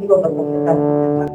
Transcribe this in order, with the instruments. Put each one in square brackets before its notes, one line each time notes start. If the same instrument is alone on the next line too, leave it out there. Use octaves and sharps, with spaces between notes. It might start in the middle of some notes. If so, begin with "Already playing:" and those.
[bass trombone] D3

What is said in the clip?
juga berkomunikasi dengan